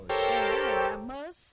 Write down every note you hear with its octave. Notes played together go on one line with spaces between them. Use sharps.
G4 A4 A#4 C5 C#5 G5